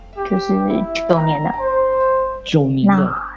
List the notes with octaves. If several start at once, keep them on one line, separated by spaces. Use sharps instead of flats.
G4
E4
A#5
C5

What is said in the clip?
就是九年了，九年了，